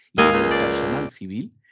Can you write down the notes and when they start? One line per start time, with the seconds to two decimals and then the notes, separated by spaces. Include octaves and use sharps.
0.18 D#2 A#3 D#5 F5 G#5
0.33 C#2
0.51 D5